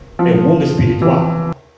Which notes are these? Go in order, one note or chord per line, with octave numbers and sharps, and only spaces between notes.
F3
E3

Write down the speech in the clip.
è un mondo spirituale.